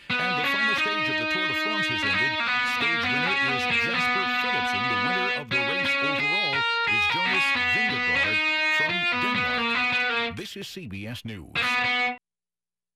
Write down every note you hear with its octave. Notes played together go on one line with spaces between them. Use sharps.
B3
C#4
D#4
C#4
D#4
A#3
B3
A#3
B3
C#4
B3
A#3
B3
C#4
C#4
G#4
A#4
G#4
A#4
B3
C#4
B3
B3
C#4
D#4
F4
B3
B3
A#3
B3
B3
A#3
A#3
B3
B3